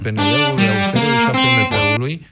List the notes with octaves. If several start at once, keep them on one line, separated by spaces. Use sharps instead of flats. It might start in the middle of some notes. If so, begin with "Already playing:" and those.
D4
G3
A#3
C4
D4